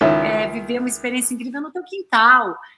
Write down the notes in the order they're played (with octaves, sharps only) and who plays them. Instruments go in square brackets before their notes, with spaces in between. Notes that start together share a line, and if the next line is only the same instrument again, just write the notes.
[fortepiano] C#2 D#3 C#4 E4 E5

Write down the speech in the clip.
é, viver uma experiência incrível no teu quintal.